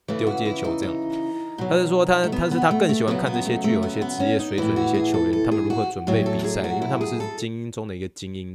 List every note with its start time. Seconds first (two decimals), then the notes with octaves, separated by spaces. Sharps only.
0.08 C#3 E3 A3
0.27 F#4
0.45 E4
0.64 D#4
0.83 D#4
1.58 B2 F#3
2.24 A3
2.32 B3
2.51 B3
2.71 A3
2.89 A3
3.08 C#3 F#3 B3
3.26 B3
3.45 A3
3.64 A3
3.83 B3
4.02 B3
4.20 C#4
4.39 D#4
4.58 A2 E3 E4
4.76 F#4
4.94 G#4
5.14 A4
5.33 A4
5.51 G#4
5.70 F#4
6.07 A2 F#3 G#4
6.26 A4
6.44 G#4
6.64 F#4
6.82 E4
7.01 G#4
7.20 A4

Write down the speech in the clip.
丢接球这样。他是说他他是他更喜欢看这些具有一些职业水准的一些球员，他们如何准备比赛的，因为他们是精英中的一个精英。